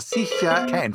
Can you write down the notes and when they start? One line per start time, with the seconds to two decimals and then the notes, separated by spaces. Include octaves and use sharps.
0.12 A4 B4
0.31 A4 C5
0.51 B3 C5